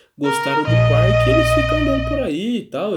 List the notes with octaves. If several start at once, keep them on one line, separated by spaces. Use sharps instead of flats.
A#4
A#1 D#5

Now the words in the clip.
gostaram do parque, eles ficam andando por aí e tal.